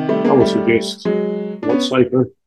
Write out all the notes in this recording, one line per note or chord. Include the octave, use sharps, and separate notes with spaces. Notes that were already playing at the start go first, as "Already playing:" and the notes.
Already playing: C3 D#3
G3 A3
G#3 A#3
G3 A3
F#3 G#3
D4
B3 C#4